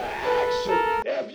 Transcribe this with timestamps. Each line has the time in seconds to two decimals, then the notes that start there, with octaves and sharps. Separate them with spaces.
0.24 A4 B4
0.67 A4 A#4